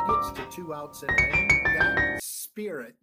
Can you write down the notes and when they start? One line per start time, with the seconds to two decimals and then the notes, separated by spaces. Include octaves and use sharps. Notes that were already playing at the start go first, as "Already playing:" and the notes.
Already playing: A#5 E6
0.09 D6
1.09 A#6
1.18 C#7
1.33 D7
1.50 C#7
1.65 A6
1.80 G6
1.97 A#6